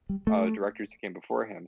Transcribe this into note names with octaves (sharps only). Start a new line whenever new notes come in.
G3
A3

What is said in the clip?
uh, directors who came before him.